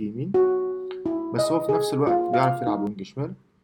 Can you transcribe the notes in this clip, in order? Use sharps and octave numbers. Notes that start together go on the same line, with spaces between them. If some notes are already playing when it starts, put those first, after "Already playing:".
F#4
E4
D#5
G#4
F4
F5
D#4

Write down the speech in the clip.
يمين. بس هو في نفس الوقت بيعرف يلعب wing شمال